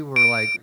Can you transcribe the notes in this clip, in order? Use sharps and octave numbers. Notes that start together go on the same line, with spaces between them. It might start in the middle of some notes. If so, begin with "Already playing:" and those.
D7